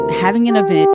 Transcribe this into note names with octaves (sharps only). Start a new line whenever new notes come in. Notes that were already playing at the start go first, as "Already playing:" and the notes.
Already playing: D2 C3 E3 A#4
G4